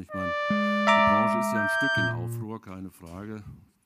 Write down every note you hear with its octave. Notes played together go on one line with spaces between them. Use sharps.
D5
G#3
E5 A#5 D6
G6
A#2